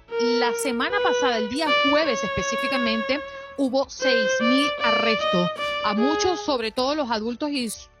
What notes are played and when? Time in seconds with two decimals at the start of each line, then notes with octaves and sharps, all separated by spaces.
0.11 A#4
0.88 B4
1.67 D5
2.06 C#5
4.01 C5
4.42 D5
4.81 D5
5.20 D#5
5.59 D5
5.98 G#4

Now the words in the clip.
la semana pasada, el día jueves específicamente, hubo mil arrestos. A muchos, sobre todo los adultos y